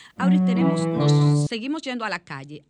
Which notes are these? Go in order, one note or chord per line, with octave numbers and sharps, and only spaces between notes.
F#3
E3
D3